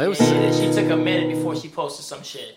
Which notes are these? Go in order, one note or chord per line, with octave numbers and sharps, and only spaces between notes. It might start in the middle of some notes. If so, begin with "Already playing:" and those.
B2 D#3 B3 D#4 F4 A4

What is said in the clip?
It was yeah, yeah, she took a minute before she posted some shit.